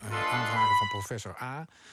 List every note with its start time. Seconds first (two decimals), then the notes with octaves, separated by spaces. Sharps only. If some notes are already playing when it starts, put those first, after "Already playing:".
0.11 G#3 D4 F4 A4 B4 C6
0.55 B5